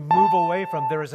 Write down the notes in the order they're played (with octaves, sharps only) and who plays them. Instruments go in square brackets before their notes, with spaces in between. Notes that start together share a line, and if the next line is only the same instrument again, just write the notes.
[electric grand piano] A5